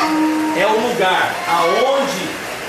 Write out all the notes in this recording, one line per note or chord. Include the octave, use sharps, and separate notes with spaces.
D#4